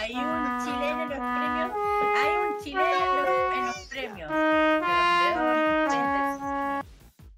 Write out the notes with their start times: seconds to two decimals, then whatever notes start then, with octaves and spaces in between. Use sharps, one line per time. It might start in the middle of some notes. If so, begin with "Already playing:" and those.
0.15 B3
0.66 B3
1.18 B3
1.70 G#4
2.74 F#4
3.26 F#4
4.30 D#4
4.82 F4
5.34 D#4
5.86 C#4
6.39 C#4